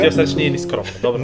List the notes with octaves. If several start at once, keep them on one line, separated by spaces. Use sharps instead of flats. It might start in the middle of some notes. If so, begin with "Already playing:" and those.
Already playing: F#2
C#3
F3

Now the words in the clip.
ja sad nije ni skromno. Dobro.